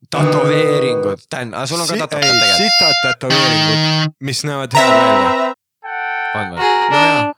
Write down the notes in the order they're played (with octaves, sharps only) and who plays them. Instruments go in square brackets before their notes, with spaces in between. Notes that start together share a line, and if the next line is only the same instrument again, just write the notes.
[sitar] B2 D3 D#3
[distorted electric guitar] F5
D#3
[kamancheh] C4 B4 [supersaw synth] E5 A#5
[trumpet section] A4 F#5 G5
[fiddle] F#4 G#4 [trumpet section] A#4 A#5
[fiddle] D4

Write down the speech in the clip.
tätoveeringud, aga sul on ka tatokad tegelikult, sitad tätoveeringud, mis näevad head välja. on või? no jaa,